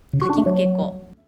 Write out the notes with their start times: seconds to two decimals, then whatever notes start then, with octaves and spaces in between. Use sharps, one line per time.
0.13 C#3
0.22 F#4
0.30 D4
0.38 A3
0.46 F#3